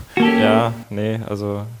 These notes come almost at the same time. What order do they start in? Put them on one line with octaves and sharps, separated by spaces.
F#4 A#3 A4 G4 C#4